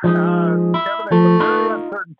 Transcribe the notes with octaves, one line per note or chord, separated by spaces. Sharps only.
F3 G#3 D#4
E4
F3 A3
D#4 F4